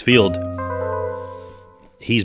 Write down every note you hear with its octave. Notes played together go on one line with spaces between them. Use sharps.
F#2 F#3 C4 D#5
C5
B4
A4
B4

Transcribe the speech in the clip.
Field. He's